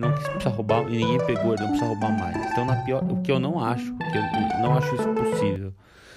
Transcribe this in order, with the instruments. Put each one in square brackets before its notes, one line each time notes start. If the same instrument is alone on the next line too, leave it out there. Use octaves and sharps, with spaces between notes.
[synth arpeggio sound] D3 [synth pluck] D5
[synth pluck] C#5
[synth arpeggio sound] G3
[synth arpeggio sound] C#3 [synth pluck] A4
[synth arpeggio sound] E3 [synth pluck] B4
[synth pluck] D5
[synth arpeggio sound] G3 [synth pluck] E5
[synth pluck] F#5
[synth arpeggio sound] D4
[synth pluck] A5
[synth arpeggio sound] A3 [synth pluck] G5
[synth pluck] G5
[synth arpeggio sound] E4 [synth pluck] A5
[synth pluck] G5
A5
[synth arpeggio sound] B2 [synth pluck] G5
[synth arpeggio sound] F#3
F#3
B3
[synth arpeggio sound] E3 [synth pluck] A5
[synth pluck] G5
A5
[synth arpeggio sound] A3 [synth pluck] G5
[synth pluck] F#5
[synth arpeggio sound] D3 [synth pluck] B4
[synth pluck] B4
[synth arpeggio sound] A3 [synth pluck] A4
[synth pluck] A4
[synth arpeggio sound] E3 [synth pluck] B4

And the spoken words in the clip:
não quis precisar roubar e ninguém pegou, ele não precisa roubar mais. Então, na pior, o que eu não acho, que eu, eu não acho isso possível.